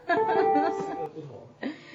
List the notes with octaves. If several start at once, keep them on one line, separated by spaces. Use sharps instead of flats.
A4
G4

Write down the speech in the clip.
新的不同。